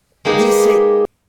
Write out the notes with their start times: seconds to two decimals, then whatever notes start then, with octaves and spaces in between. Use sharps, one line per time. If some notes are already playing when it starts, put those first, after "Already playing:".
0.25 G#3 A#3 D#4 G4 G#4 B4